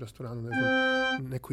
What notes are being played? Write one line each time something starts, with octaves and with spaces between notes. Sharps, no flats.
C4 G5